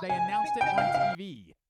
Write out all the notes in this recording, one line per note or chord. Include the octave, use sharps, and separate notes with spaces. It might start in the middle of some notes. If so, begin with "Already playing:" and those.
G#5
G5
F5
F5